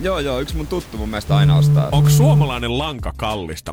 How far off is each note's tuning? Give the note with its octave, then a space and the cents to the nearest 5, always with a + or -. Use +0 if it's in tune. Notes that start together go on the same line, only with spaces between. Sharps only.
D3 -10
D3 -5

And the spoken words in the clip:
Joo, joo, yksi mun tuttu mun mielestä aina ostaa. Onko suomalainen lanka kallista?